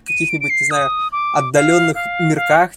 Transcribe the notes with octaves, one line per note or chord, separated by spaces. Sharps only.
D#7
D7
D7
C7
D#6
D6
F5
F5
F5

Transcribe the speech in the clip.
каких-нибудь, не знаю, отдаленных мирках,